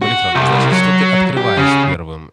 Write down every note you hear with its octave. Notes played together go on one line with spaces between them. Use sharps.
F#4
C2
F#3
G4
C#3